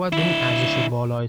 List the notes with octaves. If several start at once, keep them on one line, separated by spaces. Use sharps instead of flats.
D3 E4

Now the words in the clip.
باید به این ارزش والای